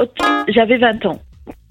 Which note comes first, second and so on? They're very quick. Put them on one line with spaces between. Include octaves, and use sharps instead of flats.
F4 G#4 D4